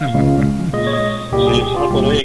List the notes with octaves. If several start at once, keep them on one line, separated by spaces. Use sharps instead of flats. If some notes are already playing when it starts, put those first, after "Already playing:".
Already playing: F5
C#2 C#3 G#3
A#2 G#3 D#5
C#5
D#5
C2 A#2 G3 A#3 G4
G#4
G4
F4
C2 A#2 G#3 G4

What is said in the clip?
lo mejor. Sí, solo por hoy hay